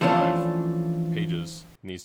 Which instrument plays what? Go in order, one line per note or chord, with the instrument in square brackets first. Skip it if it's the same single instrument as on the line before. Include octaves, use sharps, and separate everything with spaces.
[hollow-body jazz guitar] E3 F3 A3 C#4 D4